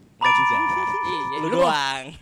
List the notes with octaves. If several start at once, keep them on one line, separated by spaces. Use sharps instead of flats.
A#5 B5 D6 A6 D7